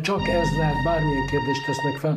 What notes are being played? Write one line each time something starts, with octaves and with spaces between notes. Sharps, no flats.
F#1 G#3 C4 A#5